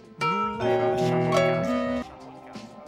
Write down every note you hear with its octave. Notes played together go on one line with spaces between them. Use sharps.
A#4 E6
A#2 C#4 F#4 D#5 G5
B2 E3
C#5 E5 C#6
B3 D#5